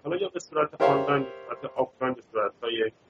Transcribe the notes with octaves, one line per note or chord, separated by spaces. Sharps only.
G4 A#4 C5 C#5 E5 F5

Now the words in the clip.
حالا یا به صورت آنلاین به صورت آفلاین به صورت های